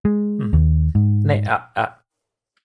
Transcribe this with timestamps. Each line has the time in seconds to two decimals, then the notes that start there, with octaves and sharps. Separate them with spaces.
0.05 G#3
0.53 D#2
0.95 G#2